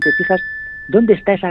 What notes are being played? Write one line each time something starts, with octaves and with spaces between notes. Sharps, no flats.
A6